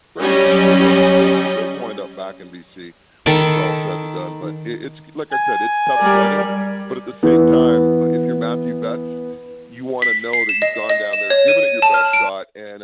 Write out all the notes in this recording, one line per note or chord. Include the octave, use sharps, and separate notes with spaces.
F#3 G3 C#4 D#5
D#3 A4 B5 D6
G#5
G3 A#4 D5
E3 B3
B6
C7
E7
D#5
D#5
E7
C#5
D#7
A5
F6
D7